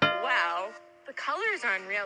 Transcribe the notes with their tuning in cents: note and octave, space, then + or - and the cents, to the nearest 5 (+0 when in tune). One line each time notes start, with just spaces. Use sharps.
F4 -15 D#5 -45